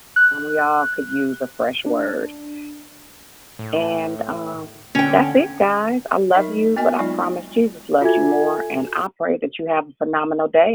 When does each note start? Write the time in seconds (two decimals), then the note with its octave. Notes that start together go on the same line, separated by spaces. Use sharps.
0.16 F#6
1.86 D4
3.59 A2
4.95 D3 C#4 G5
6.35 F#3 D#4 A#4 D#5 E5
6.76 A#3 B3 F#4 A#4 D#5 G#5
6.99 F#3 G#3 D#4 F4 D5
8.01 F4 F#4 A4 E5 G#5 G#6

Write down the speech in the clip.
And we all could use a fresh word. And um, that's it, guys. I love you, but I promise Jesus loves you more. And I pray that you have a phenomenal day.